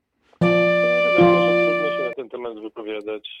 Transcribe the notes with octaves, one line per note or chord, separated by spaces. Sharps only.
F3 D5
F3 F4